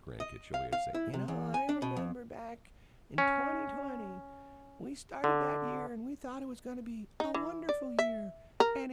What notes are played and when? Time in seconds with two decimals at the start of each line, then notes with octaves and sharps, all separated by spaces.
0.20 D#5
0.54 F5
0.72 F5
0.94 E4
1.14 C3
1.28 E2
1.54 G#5
1.69 D4
1.82 B2
1.97 F2
3.18 C#4
5.24 D3
7.20 D#4
7.34 E3
7.69 D5
7.99 E5
8.60 A#4